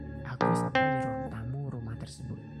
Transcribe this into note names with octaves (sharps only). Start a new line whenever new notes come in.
A#1
C4